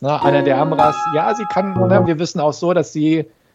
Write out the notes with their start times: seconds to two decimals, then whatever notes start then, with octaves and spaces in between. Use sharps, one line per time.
0.22 C#4 F4 A#5
0.79 G#5 D#6 E6
1.76 A#2 F#3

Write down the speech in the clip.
Ne? Einer der Amras, ja, sie kann, ne, wir wissen auch so, dass sie